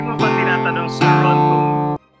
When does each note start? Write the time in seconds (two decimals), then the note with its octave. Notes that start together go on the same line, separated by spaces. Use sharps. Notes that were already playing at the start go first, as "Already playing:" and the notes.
Already playing: D3 G3 D4
0.19 C3 A3 F4
1.01 D3 F3 A3